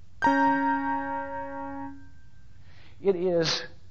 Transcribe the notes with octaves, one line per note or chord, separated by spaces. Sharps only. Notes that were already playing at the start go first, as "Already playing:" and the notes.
C#4 A#5 G6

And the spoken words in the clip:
See? It is